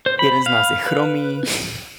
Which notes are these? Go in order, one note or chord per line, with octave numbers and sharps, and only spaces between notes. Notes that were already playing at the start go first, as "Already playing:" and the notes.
C5
B5
F5
B4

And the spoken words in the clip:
jeden z nás je chromý,